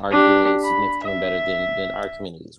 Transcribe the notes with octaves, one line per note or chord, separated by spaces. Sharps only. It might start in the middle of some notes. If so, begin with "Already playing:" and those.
D4 G4
B5
E5